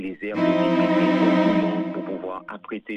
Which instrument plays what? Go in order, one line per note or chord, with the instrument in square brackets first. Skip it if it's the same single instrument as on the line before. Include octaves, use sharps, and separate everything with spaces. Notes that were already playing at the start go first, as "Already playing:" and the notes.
[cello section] F3 F#3 C4 D#4 E4